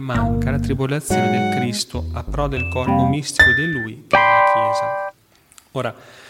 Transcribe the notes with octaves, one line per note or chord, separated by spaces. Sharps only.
G1 A#3
G#2 F#3 G#3 F#5
E2
G#1
F2 E7
F2 C3 G3 A#3 F5 G5 B5
A6
D5 G5 B5 C6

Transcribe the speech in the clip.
manca, la tribolazione del Cristo, a pro del corpo mistico di lui, che è la Chiesa. Ora,